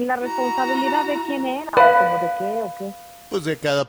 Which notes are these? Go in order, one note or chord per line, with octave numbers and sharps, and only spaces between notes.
E4 F#4 A#5
B4 D5 F5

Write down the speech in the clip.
la responsabilidad de quién era? ¿O como de qué? ¿O qué? Pues de cada